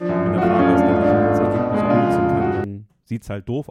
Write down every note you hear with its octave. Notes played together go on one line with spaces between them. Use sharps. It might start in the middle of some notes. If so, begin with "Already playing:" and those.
Already playing: F3 D4
F#2
F#2
F#4
A3 F4
F2 C#4
A3 D4
G#2 F4
D4
A1
A3
B2
B2
G#3
D4
C#3 F4
F2
C#3
F#4